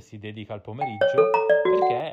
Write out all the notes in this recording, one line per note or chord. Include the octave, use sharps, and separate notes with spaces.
G5
C#5
A4
A#5
D5
F#4
F#5